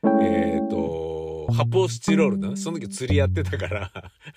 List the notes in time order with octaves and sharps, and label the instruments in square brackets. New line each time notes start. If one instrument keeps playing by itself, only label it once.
[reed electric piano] G#3 A3 C#4 E4 C#5 G5
[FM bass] A#2
G3
F#2